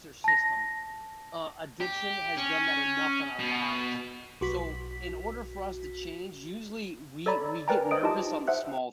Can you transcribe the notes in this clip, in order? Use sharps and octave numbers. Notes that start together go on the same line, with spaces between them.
A5 A#6
G4
C#4
B2
B1 F#4 B6
A4 C#5 D5 A#5 B5
A#4 B4 D5 G5 G#5 A#5
C5 D#5 D#6 D7
D#4 F4 G4 D#5 A5
C5 E5 F#5 F#6